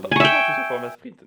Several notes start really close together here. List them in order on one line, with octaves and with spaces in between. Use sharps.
G#5 C#6 E5 G5